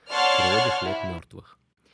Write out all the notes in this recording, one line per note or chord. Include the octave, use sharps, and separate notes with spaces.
C#5 D5 F#5 A5 C6 F6
E4